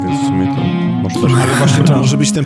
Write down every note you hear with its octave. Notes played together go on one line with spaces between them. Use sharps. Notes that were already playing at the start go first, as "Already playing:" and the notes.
Already playing: C#4
D3
C#3
C#3
F3 B3
F#3
G#3
A3
B3
B3
F4
F4
C#4
C#3 B3
F#3
G#3
F#3
G#3
G#3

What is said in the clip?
więc w sumie to może też... Ale właśnie to może być ten